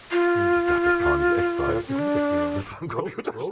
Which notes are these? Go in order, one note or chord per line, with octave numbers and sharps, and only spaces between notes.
F4
C#4
D4